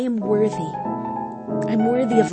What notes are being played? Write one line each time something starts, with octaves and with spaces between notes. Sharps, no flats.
C#3 F#3 B3 D#4
A5
G#5
B2 A3 E4 A5
A5
G#5
C#3 E3 A3 D#4
F#5
E5
D#3 A3 F#5